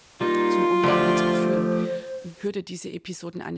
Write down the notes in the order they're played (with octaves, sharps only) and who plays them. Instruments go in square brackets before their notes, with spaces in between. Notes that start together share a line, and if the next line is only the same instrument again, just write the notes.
[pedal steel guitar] G3 A#3 D#4 [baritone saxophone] F4
[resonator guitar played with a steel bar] D3 D5 [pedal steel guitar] F3 A3 G4 [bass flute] C5